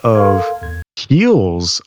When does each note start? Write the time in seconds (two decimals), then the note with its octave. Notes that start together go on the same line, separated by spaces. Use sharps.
0.15 A4 A#4 F5 C6 F6 G#6
0.62 E2 G#6